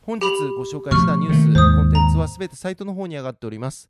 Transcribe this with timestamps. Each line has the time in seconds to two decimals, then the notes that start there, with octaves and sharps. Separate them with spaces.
0.21 G4 B5 F7
0.91 B2 F3 A3 C#6 F6
1.29 D#3 F#3 A3
1.55 D#2 G#2 C5 D#6
1.95 A#5